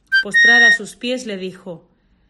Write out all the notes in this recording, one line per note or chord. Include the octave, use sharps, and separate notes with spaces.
G6
A#6